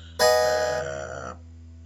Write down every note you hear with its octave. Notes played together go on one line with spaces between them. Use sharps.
B4 D#5 F#5 G#5